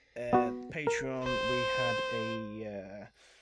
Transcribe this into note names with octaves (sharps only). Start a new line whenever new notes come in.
B3 F#4
A#4
C5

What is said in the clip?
uh, Patreon, we had a uh,